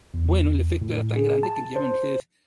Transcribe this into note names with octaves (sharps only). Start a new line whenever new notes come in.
E2
A2
G#4
A5
C5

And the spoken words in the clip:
Bueno, el efecto era tan grande que ya ven ustedes,